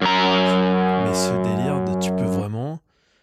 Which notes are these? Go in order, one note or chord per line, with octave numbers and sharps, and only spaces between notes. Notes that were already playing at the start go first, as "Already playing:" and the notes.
F#2 A#5